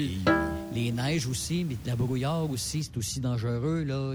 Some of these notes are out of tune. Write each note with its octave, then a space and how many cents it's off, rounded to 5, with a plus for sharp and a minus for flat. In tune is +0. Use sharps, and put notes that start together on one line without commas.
G3 +30 E4 +0